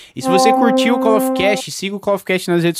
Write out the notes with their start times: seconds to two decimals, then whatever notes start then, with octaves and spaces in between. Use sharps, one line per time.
0.24 C4
0.56 C4